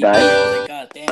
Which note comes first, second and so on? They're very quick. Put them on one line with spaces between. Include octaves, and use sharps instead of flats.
G4 B4 D4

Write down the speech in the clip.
nice. I was like, God damn.